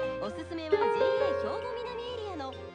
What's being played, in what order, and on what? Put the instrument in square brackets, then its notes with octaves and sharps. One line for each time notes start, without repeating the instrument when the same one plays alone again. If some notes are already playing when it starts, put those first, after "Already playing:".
Already playing: [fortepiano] C5
G#4
A#4
C5
C#5